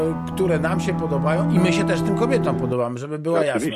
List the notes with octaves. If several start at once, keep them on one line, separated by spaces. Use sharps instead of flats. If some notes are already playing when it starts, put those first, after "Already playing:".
Already playing: E2 B3
E2
E3
E2
E3
E3
E2 B3
E3 D4
E3 E4
E3
G2 G4
E3
B2